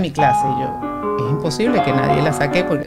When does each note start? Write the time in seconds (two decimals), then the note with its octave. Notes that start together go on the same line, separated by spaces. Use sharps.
0.19 G#3 G#5
0.40 B2
0.62 B2
0.83 D4
1.03 G#3
1.25 B2
1.45 B2
1.66 D4
1.78 F5
1.88 G#3
2.09 B2 F5
2.30 B2
2.51 D4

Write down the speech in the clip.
mi clase. Y yo, es imposible que nadie la saque, porque,